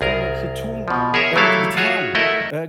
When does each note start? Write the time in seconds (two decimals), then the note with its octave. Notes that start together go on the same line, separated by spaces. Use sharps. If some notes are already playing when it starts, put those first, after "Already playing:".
0.01 C2 G#4 A#4
0.88 B2 F3
1.14 G#4 A#4 C#5 E5
1.36 F#3 G3 A3 E4 A4 F5
1.77 F4 F#4 G#4 C#5 E5
2.15 A3 E4 A#4 D#5 E5 F#5